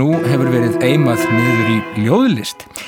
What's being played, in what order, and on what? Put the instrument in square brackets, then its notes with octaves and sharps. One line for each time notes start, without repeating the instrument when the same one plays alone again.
[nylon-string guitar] E3 [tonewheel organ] E4 [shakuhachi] F4
[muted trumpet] C5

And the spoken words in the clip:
nú hefur verið eimað niður í ljóðlist.